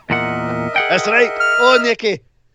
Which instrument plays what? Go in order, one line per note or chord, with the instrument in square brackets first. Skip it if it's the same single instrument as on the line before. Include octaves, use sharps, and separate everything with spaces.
[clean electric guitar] E2 A#2 F#5 [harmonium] A#4 D#5 E5
[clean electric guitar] G#4 F#5 G5
[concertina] F6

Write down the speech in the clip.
That's right. Oh, Nikki